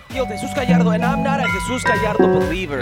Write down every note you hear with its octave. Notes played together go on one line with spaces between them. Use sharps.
G3 F#5
F3
E3 A3 G#5
B5 F6 C7 C#7
D3 E3 F#3 B5 G6 A#6
F#3 C5 C#5